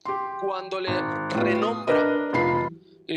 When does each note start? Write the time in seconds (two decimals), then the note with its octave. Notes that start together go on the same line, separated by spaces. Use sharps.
0.05 G4 C6
0.87 G#1
1.34 A2 B3 F4
1.62 D#6
1.87 D4 A#4 B4 D#5
2.33 F1 F4 B5 C7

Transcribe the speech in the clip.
cuando le renombra y